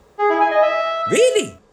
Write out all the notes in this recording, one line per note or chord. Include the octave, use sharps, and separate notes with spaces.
G#4
E4
G#5
D#5
E5